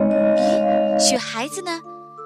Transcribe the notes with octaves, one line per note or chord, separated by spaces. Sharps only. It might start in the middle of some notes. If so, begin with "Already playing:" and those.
Already playing: G#3 C4 D#4 C#5 D#5
D#5
F5
D#5
F5
F5